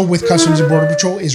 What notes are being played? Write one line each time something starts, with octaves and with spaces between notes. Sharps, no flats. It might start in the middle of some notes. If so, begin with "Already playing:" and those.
A#4
E4
D#4
B4
D5